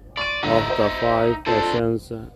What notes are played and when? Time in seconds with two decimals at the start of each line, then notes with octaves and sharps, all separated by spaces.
0.17 D5 C6 C#6 D#7
0.43 G2 D3 D#4 E5
0.70 C5
1.46 F2 D4 A4 C5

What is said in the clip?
of the five passions.